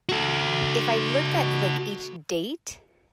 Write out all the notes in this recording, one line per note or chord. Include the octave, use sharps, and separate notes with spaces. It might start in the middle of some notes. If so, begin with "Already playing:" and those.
F#4 A4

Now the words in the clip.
if I looked at like each date,